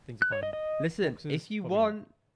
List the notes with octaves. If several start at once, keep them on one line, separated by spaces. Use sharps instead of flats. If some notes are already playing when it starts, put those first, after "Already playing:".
F#6
C#5
D#5
D#5